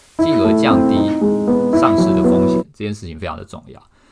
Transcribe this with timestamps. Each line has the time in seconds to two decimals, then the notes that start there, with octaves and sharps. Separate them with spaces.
0.19 E4
0.45 A3
0.70 C4
0.96 D#4
1.21 G#3
1.48 B3
1.73 E4
1.98 F#3
2.24 B3